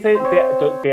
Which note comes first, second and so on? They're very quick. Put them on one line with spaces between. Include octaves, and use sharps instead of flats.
C5 C4 C#5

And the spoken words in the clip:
te,